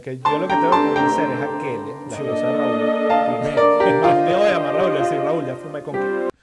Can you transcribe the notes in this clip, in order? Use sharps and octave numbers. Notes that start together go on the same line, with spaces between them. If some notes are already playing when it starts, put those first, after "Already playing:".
D3 A3 C4 G4 A5 C6
G5 A#5
A5 C6
G5 A#5
A#3 D4 A4 D#5
F5 A5
A#4 D5
G4 A#4
D4 F4 G4 C5 D#5
F4
G3 C4 F4 G4 C5